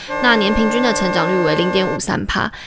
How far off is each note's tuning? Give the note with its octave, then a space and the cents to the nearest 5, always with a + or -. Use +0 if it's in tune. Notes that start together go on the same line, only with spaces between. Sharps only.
D#3 +0 D4 +0 C5 +35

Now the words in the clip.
那年平均的成长率为零点五三帕，